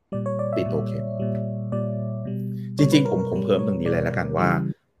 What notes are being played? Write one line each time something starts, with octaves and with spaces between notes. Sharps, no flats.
A#2 G3 D5
C#5
D5
E5
A#2 G3
A#2 G3
A#2 G3 D5
B2 G3
B2 G3 C#5
B4
A#4
A#4
B2 G3
C#5
B2 G3 D5
C#3 E3 G3